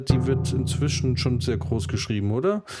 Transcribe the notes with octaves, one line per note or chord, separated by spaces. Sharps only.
F2 B2 D3 F3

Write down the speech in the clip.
die wird inzwischen schon sehr groß geschrieben, oder?